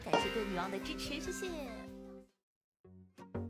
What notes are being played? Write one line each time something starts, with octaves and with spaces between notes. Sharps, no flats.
G3 C4 A#4